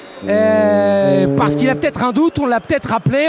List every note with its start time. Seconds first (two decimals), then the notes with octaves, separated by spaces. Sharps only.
0.22 G2
1.02 C#3
1.41 D3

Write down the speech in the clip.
euh, parce qu'il a peut-être un doute, on l'a peut-être rappelé.